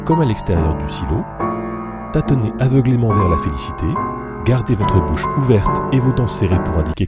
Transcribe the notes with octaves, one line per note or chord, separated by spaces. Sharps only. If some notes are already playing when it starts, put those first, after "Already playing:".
Already playing: A1 G2 D3
A#5
A1 G2 D3
A#1 A2 F3 A#3 C#6
A#1 A2 F3 A#3
C#2 B2 G#3 C#6
C6
C#6
C#2 B2 G#3 C6
G1 F2 D3 F#3 B5
C6
G1 F2 D3 F#3 C6
G1 G2 D#3 F#3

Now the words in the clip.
comme à l'extérieur du silo. Tâtonnez aveuglément vers la félicité, gardez votre bouche ouverte et vos dents serrées pour indiquer